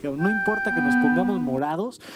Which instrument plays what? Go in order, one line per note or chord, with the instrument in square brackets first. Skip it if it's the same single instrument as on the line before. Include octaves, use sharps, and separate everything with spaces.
[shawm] G5
[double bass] B3